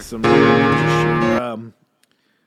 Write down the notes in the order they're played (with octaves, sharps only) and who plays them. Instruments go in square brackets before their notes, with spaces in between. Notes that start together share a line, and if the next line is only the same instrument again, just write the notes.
[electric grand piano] A#2 [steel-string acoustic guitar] D#3 A#3 C#4 G#4 C#5
[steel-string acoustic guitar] F#2 D#3 G#3
F3 A#3 F4 A#4 C#5